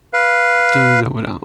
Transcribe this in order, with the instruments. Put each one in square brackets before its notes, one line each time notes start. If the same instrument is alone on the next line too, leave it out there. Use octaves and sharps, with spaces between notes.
[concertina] B4 F5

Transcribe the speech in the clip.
就是怎么讲？